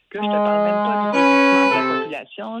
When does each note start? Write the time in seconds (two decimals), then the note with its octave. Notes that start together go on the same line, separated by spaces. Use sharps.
0.19 G#3
1.13 C#4 B4
1.71 C3 A4